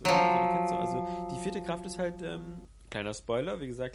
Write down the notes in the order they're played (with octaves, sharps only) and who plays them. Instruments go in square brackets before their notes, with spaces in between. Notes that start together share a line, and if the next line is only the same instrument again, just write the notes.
[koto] F3 F#3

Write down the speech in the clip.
oder? Also du kennst du, also die vierte Kraft ist halt, ähm, kleiner Spoiler, wie gesagt,